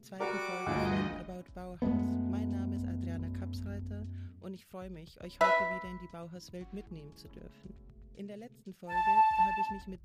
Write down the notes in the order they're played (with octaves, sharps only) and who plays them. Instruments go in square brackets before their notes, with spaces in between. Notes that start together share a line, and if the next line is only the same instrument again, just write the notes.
[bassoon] G3 [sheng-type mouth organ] F#4 D6 [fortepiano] A#4
[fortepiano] D2 F4 [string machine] G2 D#5 [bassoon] G#3
[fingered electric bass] F#2 G#3 A3 B3
[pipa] B4 E5
[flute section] A5